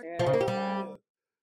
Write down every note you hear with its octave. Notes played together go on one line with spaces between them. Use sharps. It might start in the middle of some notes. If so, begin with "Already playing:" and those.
F3
C#3
A#3
G4
G3